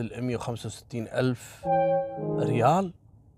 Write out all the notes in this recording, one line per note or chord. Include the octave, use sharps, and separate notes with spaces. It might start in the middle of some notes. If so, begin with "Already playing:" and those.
E3 C#5 G5
D#3 F3 G#3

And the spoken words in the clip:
ال 165 ألف ريال